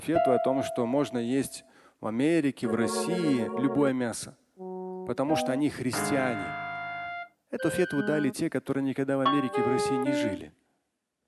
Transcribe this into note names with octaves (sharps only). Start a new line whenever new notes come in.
E5 F5
A3 F#4 A#4 C#5
F#3
B3 D#5 G5
G#1 D3 G#3 F5
C5 F#6 G6
G#3
G3 C#6
G#4
D4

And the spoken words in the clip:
фетва о том, что можно есть в Америке, в России любое мясо, потому что они христиане. Эту фетву дали те, которые никогда в Америке и в России не жили.